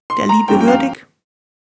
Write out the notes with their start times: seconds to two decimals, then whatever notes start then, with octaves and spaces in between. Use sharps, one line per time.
0.10 C6
0.29 A#5
0.49 G2 F3 A#3 C#4 G5
0.61 G5
0.68 F5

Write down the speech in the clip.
der Liebe würdig,